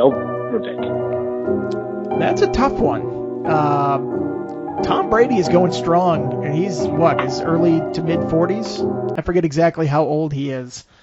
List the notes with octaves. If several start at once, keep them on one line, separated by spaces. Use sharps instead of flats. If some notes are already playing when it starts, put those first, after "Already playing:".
B2 B3 D#4 D5
B2 B3 D#4 F5
D#5
D5
D#5
B2 G#3 C4 F4
B2 G#3 C4 F4 G5
B2 B3 D4 F4
B2 B3 D4 F4 G#5
D#3 G3 D4 F4
G#5
D#3 G3 D4 F4 G5
G5
G5
B2 G3 B3 D#4 F5
B2 G3 B3 D#4
B2 G3 D4 F4 D#5
D5
F5
G5
B2 G3 D4 F4 F5
D#5
F5
C5
B2 G#3 C4 F4 D5
B2 G#3 C4 F4